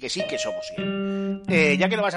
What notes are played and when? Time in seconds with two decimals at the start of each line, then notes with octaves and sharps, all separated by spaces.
0.20 D#5
0.78 G3
1.49 F#3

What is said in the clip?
que sí que somos quien. Eh, ya que lo vas